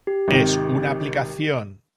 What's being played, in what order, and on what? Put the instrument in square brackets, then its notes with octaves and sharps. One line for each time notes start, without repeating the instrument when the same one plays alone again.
[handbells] G4
[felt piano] G#1 C3 D#3